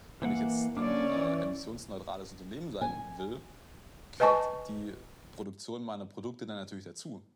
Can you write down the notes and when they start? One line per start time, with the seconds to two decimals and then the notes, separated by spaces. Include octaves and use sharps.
0.22 E3 A#3 F#5
0.77 D3 A#3 C#4 D4 D5
1.16 E3
2.81 G#5
4.20 B4 D#5 G#5 A5 C#6